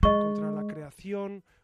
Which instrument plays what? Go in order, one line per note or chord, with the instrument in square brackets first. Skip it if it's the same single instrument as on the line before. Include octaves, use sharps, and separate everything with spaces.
[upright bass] G#3 [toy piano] D#5 C#6